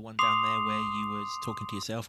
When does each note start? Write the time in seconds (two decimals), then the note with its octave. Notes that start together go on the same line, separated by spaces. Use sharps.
0.19 C6 D6 D#6 C7 F7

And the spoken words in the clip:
one down there where you was talking to yourself